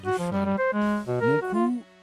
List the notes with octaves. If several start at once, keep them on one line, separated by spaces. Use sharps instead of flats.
F#4
F3
G3
G3
C5
G#3
B2
A#4
F#4
F4